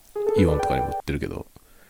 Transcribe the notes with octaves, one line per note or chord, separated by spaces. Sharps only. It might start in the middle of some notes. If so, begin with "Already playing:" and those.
G#4
A4
B4
D5
G5